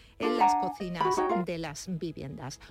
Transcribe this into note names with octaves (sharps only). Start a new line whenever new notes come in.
D4 F4 A4
D4 F#5 G#5 A#5
D#5
F#4 B5
D#4 F#4 C#5 G5
F4 A#4 F5